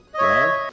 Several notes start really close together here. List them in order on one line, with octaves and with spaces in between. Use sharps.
D#5 C#5 E5